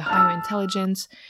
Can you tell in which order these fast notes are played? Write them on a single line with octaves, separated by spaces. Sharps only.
F6 A5 E6